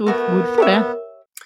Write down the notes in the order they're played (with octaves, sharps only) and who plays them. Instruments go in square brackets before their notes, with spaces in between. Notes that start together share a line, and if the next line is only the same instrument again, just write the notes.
[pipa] A3 F#4 A4 [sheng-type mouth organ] B3 [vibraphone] A#4
[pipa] G4 C#5 E5